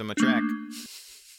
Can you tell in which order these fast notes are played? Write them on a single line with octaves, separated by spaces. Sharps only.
D4 A3 A#3